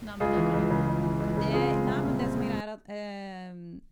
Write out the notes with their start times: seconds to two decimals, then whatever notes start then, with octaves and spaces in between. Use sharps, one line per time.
0.20 C#2 F4 G#4
0.37 E3
0.54 C#2
0.70 C#3
0.87 C#2
1.04 E3
1.20 C#2
1.37 C#3
1.53 C4 F4 G#4
1.70 G#3
1.87 C2
2.03 A#2
2.20 C4
2.37 G#3